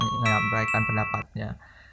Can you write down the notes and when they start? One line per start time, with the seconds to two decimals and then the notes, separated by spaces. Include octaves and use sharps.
0.01 C#6
0.25 E6 B6 D7 E7
0.68 E7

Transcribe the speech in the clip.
menyampaikan pendapatnya.